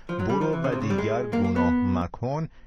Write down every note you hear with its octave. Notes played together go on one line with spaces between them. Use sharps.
F3
F#3
G3
F3
E3
C#3
C3
C#3
G3
G#3
A#3
A#3
B3